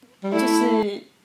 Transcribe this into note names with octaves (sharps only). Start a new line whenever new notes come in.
G3
A3 E4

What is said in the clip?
就是